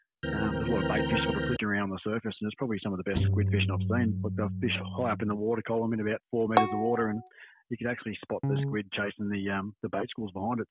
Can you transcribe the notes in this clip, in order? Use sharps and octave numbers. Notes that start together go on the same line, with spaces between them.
D2 E3 C4 A#4 A#5 G6
G2 F#3
F#4
C#3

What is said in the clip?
um, there's a lot of bait fish sort of flicking around on the surface, and it's probably some of the best squid fishing I've seen. Like the fish high up in the water column in about four metres of water, and you could actually spot the squid chasing the um, the bait schools behind it.